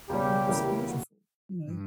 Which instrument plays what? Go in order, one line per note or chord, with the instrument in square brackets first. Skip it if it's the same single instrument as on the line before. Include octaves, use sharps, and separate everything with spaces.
[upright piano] C#2 B2 G3 C#4 [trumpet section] G4
[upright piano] C#2 C#3 E3 A#3 E4
F#4